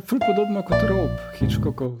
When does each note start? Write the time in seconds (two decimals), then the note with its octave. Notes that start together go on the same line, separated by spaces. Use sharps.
0.21 F5
0.72 A#1 A#2 D5
1.41 D2 G#2 B2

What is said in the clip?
ful podobno kot rop, hičkokov,